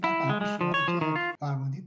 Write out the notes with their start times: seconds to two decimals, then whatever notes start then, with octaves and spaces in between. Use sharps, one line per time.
0.04 E4
0.29 G#3
0.41 G#3
0.61 F3
0.74 C#5
0.88 F3
1.01 D#3
1.16 F4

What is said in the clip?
باید به همون شعاری که فرمودید